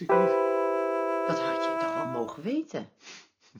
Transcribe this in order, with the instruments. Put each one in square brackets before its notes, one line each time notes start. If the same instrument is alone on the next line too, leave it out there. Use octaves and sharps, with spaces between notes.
[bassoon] E4 [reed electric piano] G4 B4 C5